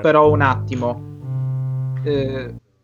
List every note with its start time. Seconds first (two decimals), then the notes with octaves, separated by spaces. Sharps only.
0.24 G#1
0.66 D3
1.22 C3
2.10 A#1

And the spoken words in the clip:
però un attimo. Eh,